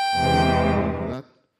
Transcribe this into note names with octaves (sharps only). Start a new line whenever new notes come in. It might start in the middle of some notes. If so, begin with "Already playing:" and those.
Already playing: G5
E2 C3 E3 G#3